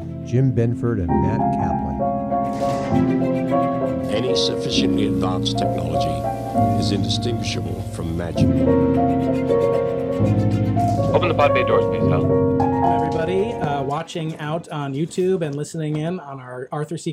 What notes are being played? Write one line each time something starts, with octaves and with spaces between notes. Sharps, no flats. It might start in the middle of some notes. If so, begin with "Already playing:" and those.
Already playing: F1 F2 E3 E5
C#2 C3 F3 G#3 G5 A#5
F5 G#5
G#5
E5 G5
C#5 F5
C#5 F5
C#5 F5
E1 E2 C3 F3 C4 E5 G5
C5 E5
C#5 F5
C5 E5
A#4 C#5
A#1 A#2 G#3 C#4
F5
C5 E5
C#5 F5
E5 G5
G5
A#1 G#2 G3 A#3 C#5 F5
F1 F2 C#3 E3 A#3 C5 E5
C5
A#4 C#5
C#5 F5
C5 E5
A#4 C#5
C#5
C5 E5
C5
C#5
A#1 G#2 E3 C5
F5
E5
C#5
C5
C5
C#5
C5
A#4 C#5
G1 F2 C3 A#4 C#5
E5
A#4 C#5
G#5
A#5
F5 G#5